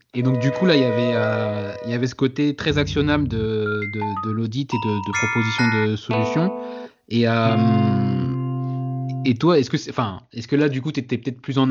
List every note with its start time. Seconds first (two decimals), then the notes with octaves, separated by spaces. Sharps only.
0.21 B4 D#5
2.69 C2 F#2 D3
3.66 F6
3.82 C7
4.01 A5
4.17 D#6
4.72 A#5 B5
5.13 D6 F6 A6 C7 C#7 D#7
5.58 A5 F#6 A#6 C7
6.11 A3 B3
7.45 C3 F4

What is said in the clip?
donc, du coup, là, il y avait, euh, ce côté très actionnable de l'audit et de, de, proposition de solutions. Et, et toi, est-ce que, enfin, est-ce que là, du coup, tu étais peut-être plus en